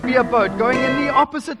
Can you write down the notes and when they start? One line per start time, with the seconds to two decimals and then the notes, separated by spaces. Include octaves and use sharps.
0.03 A#3 B3 E4
0.40 G3 E4
0.73 C5 C#5 E5